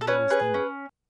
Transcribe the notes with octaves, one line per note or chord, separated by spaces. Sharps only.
A4
C#4 B4
G#4 B4
C#4